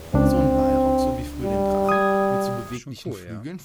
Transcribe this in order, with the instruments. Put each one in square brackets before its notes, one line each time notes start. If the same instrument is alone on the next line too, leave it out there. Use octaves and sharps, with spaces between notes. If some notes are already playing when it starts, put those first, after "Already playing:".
[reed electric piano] C#2 D4 [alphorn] C4
[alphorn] G3
[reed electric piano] D#6 G#6